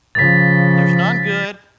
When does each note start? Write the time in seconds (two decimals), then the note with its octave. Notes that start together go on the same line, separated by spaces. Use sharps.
0.15 C#3 F3 A6 B6